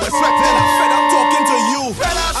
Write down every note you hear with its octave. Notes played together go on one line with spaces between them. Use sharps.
D4 C#5 A5 A#5 C6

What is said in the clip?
We're sweating. Then I'm fed up talking to you Fed up.